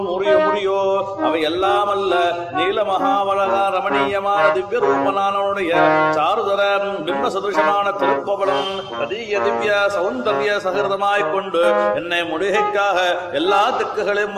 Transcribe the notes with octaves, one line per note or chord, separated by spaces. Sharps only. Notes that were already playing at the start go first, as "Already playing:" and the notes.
D#4
D#4
F#4
F#4
F#4
C#4
A#2
C#3
D#3
C#3
D#3
C#3
D#3
C#3
C#3
A#2
A#2
C#3
C#3
D#3
G#3
G#4
G#4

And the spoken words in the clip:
முறிய முறியோ அவை எல்லாம் அல்ல. நீல மகாவலகா ரமணீயமான திவ்ய ரூபனானுடைய சாருதர பிம்ப சதுஷமான திருப்பவளம் கதீய திவ்ய சௌந்தர்ய சகிருதமாய்க் கொண்டு என்னை முடிகைக்காக எல்லா திக்குகளையும்